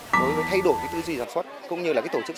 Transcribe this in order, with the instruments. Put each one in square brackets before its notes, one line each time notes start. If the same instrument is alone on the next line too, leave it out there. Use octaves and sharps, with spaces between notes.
[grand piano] E2 A#5 [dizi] A5 [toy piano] D6 [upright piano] B6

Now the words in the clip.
đối với thay đổi cái tư duy sản xuất cũng như là cái tổ chức